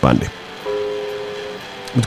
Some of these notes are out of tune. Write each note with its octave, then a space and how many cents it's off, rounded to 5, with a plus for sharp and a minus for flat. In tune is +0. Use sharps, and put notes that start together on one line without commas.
G#4 +0 C5 +0 B5 -5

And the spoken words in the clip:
bändi. Mutta